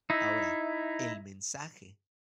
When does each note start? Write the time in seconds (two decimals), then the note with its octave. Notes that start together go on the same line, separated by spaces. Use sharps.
0.10 D#4 E4